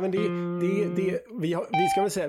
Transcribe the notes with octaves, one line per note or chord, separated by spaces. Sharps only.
F3
G5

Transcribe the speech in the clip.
men det, det, det, vi, har, vi, ska väl säga,